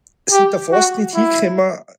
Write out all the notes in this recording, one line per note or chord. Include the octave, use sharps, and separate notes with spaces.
G4
F#4
E4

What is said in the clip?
sind da fast nicht hingekommen,